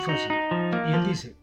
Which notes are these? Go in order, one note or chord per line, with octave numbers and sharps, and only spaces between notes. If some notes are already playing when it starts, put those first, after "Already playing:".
Already playing: F#4
D#4
D#4
F3
A#3
F3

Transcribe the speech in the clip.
fácil. Y él dice,